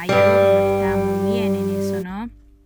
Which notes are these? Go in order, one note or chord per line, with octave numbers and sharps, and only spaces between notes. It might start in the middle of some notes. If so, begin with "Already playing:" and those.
G2 G3